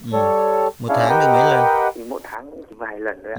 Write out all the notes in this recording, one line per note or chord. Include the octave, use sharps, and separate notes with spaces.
G3 A4 C#5
C#4 D4 E4 G#4 C#5 F5
G4 A#4 B4 D#5 F#5 G5